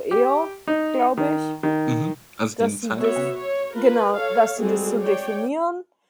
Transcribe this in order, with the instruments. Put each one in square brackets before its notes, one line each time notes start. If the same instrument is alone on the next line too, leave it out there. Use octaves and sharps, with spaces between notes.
[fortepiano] G4
D#4
D#3
D#3
[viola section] B3 F#4 C#5 E5
C#5
F4 A#4 B4
A4 C#5 F5
G3 G#3 C4 F#4 G#4 A4
C#5 D5 G5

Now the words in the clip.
eher, glaube ich. Mhm. Also Dass den sie das- Zeitraum. Genau, dass sie das so definieren.